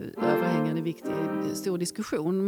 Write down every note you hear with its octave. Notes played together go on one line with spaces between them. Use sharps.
G3 A#3 F4 A4 C5
D#3 G3 C4 D#4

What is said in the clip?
överhängande viktig stor diskussion.